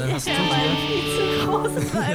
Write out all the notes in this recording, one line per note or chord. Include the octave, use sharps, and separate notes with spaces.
F#2 D3 C4 D#4 G4 A5
F#3 D4 A4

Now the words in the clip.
dann hast ja, du war dir viel zu groß. Es war